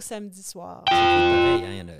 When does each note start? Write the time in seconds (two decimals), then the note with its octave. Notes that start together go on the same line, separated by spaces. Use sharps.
0.88 F4 G5